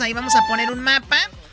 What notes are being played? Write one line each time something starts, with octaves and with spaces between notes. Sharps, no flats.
A5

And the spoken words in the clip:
Ahí vamos a poner un mapa